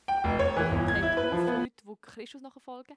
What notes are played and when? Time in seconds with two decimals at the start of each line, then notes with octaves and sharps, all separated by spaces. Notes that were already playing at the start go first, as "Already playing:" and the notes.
0.08 G5
0.24 F1
0.39 C#5
0.56 E3
0.71 G1
0.88 G#6
1.03 E4
1.17 B4
1.32 F3
1.47 B3